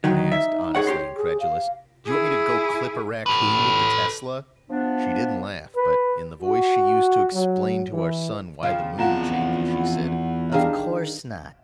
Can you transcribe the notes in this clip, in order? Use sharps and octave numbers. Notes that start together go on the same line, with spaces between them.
D2 D#3 F#3 D#4
E5
G#4 C#5 F#5
G4 C#5 C6
G#4
F5
E4 G#4
A4 B4
F3 B3 D4
B4
F#4
F#3
E3
F2 C#3 F3 F5
E2 F4 F#5 A5 A#5
D#3 D4 G#4 F5 A#5